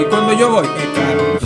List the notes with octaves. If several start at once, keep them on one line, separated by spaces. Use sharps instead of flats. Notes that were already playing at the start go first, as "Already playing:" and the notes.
Already playing: C3 D#3 A3 D#4 D#5
F#4 F#5
D#4 D#5
D4 D5
F#2 D#3 A3
C5